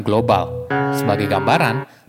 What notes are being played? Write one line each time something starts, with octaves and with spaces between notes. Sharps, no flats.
F2 B2 B4
C#3 F#5 F#6 G#6
D4 G4 A#5